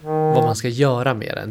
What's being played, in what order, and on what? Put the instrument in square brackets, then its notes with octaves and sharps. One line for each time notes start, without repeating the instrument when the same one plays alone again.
[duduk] D#3